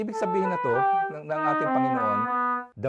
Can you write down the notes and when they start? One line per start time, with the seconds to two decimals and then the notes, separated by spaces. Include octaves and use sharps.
0.13 A4
0.44 B4
0.74 G4
1.35 D#4
1.66 C4
1.96 B3
2.27 B3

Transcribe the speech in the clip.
ibig sabihin na to ng, ng ating Panginoon, the